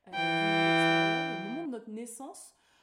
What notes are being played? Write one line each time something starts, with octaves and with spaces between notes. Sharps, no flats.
E3 G5